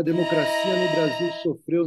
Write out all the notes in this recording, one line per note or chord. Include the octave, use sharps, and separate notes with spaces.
E4 D#5 A#5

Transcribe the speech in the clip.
a democracia no Brasil sofreu